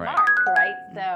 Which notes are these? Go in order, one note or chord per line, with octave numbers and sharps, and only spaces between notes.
D#6
G#6
F#6
F#5
G#6